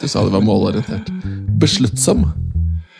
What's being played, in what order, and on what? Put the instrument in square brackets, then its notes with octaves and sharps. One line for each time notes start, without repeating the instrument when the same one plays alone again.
[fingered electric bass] B3
G#3
A3
F#3
G2
G#2
G3
C3
D#2
E1
E2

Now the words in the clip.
Du sa det var målorientert. Besluttsom.